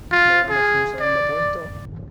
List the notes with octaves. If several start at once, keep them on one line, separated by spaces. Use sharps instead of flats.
F4
G#4
D5